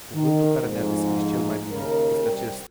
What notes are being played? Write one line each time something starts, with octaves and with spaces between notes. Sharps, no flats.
D#3
F2 G#2
D#2 C#3 A#4
C2 G5